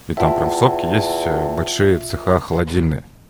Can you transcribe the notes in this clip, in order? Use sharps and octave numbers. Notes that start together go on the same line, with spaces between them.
E2 F4 E5 F#5 G5 A5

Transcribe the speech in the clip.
И там прям в сопке есть э, большие цеха холодильные.